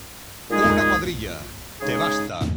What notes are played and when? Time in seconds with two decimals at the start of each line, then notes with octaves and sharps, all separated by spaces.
0.50 A#2 G#3 D#4 G#4
1.81 C#3 G#3 D#4 G#4